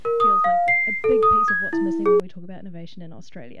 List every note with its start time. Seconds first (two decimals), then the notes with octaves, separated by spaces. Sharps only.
0.05 A#4
0.20 D#6
0.44 F5
0.68 C7
1.04 A4
1.23 D#6
1.48 G#6
1.73 E4
2.06 G#4